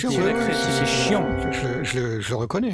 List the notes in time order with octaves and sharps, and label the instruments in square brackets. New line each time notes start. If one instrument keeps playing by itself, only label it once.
[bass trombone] C3 [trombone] A#3 [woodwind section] C#4 B4 F#5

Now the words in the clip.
c'est sûr, la ouais, ouais, créativité, c'est- c'est chiant. Je, je- je le- je le reconnais.